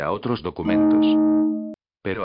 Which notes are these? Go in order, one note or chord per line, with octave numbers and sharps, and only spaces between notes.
A3 D#4 D#5